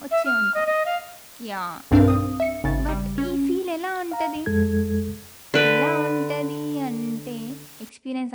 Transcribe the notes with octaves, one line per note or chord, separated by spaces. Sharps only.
E5
F6
D#5
D#5
F5
B1 G2 C4 D4 A#4 F5
C4 D#6
E5 C#7
G#1 C#3 A6
G3
C#4
F5 A#5
F2 G#3 A4 G#6
D3 B4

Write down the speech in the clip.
వచ్చే ఉంటాం. యా. బట్ ఈ ఫీల్ ఎలా ఉంటుంది? ఎలా ఉంటుంది అంటే ఎక్స్పీరియన్స్